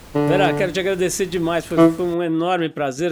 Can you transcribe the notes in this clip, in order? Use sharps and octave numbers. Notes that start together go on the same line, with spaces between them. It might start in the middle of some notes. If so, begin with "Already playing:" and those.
D3
E3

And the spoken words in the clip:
Vera, quero te agradecer demais, foi, foi, um enorme prazer.